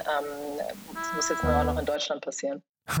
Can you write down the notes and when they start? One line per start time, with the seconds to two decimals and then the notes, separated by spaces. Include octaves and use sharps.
0.96 E4
1.43 D#2 B3